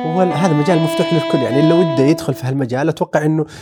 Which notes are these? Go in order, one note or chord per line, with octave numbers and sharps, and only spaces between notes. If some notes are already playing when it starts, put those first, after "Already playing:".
Already playing: B3
D4
E4
E4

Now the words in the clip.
وهو هذا مجال مفتوح للكل. يعني اللي وده يدخل في هالمجال أتوقع إنه